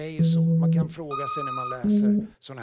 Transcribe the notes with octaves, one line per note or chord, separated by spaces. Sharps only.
E3
D#6
G#3